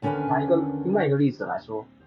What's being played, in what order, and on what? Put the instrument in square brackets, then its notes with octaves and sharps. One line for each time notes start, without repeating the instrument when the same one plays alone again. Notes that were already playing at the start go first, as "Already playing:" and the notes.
[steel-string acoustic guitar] D#2 D3 C#4 A#4 B4 G#5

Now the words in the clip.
拿一个另外一个例子来说，